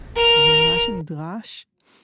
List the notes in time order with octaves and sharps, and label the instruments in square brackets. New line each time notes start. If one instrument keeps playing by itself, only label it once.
[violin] A#4 F7